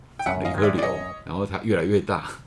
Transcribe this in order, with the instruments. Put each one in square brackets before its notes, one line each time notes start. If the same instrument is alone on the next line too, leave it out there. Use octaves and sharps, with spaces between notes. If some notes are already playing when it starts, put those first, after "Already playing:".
[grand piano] G5
[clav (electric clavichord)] F#2 [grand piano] E5 F#5
[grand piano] D#5 F5
[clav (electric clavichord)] D#3 G#3
[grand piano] D5 E5
D5
[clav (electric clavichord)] F#2 [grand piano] C#5 D#5